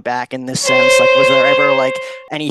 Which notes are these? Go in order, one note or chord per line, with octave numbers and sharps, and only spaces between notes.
C5 C#5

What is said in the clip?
back in this sense like was there ever like any